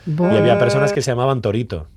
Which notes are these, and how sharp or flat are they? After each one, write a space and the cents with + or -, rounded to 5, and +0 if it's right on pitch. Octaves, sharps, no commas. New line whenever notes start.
G#3 -40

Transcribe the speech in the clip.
Y había personas que se llamaban Torito.